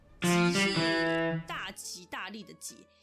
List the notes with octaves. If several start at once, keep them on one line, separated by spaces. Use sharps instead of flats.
F3
G3
E3